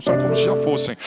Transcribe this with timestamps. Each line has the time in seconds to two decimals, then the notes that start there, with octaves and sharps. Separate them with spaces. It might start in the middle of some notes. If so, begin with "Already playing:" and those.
0.07 C3 D4
0.29 A3